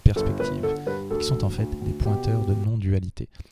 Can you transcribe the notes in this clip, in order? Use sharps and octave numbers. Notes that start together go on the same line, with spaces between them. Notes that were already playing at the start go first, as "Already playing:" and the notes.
G1 A4
G1 B4
D3 A4
G2 B4
D2 A4
D2
D2
D2
B2 G4
B2